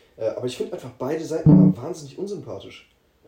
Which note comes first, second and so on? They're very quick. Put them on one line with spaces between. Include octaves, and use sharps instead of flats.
D#3 D4 F#3